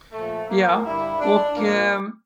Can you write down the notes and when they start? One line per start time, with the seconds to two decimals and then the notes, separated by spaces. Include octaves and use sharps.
0.11 A#2 F3 A3
0.47 A#3
0.84 G2 D3 G3 E4
1.19 D4
1.55 A#2 F3 A#3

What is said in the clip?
Ja, och eh,